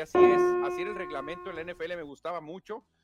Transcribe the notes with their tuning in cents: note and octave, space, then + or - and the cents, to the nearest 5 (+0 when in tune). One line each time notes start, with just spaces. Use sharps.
F4 +40